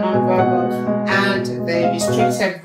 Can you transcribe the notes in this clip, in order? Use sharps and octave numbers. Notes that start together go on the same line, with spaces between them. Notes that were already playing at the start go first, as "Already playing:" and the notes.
Already playing: G#3
B2 G#5
B2 F#5
G#3
G#3
B2
B2
G#3
D#5
G#3 F5
D#5
B2
F5